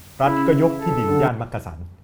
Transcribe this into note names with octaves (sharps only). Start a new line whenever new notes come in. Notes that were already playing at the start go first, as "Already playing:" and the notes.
C#3 E4
A4
D3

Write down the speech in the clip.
รัฐก็ยกที่ดินย่านมักกะสัน